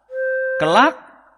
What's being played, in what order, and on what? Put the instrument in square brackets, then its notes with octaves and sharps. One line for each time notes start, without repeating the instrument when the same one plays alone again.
[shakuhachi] C5